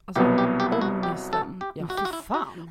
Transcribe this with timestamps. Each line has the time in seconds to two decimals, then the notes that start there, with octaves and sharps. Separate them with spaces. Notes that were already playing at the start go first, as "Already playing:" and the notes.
0.15 C2 B2 F#3 B3 G4
0.38 G4
0.60 G4
0.72 E4
0.81 F#4
1.03 G4
1.33 A4
1.61 G4
1.90 F#4
1.97 G4
2.05 F#4
2.13 E4
2.34 F#4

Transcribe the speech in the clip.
Alltså ångesten jag Men fy fan.